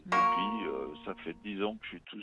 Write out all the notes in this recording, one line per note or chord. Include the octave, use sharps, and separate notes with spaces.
A#3 F#4 A#4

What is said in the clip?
Mm. depuis, euh, ça fait dix ans que je suis tout